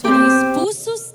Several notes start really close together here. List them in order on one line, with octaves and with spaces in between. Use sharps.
G4 C4 C5